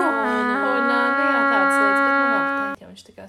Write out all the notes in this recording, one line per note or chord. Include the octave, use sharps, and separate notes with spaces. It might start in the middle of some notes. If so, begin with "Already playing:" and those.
Already playing: C#4
B3
C#4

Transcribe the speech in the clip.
Un, Un, uh, nu, jā, tādas lietas, bet, nu, labi, teikt, ja viņš tā kā